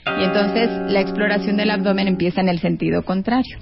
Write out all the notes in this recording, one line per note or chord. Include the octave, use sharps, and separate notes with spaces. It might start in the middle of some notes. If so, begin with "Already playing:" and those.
F#3 C#4 G4 D#5 F5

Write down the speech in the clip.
Y entonces la exploración del abdomen empieza en el sentido contrario.